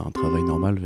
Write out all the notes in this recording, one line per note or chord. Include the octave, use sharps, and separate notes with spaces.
C4 G4 C6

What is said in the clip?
un travail normal.